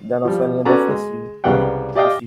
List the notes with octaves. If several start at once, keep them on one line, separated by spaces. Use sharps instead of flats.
F3 G3
B3 C#4 F#4 A4 D5 A#5
G#3
C2 C#3 G3 B3 F#5 G5
G4 D5 D#5 F5 G5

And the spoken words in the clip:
da nossa linha defensiva, esse